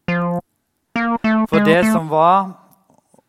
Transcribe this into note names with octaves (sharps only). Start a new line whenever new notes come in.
F3
A#3
A3
G#3
A3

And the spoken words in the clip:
For det som var,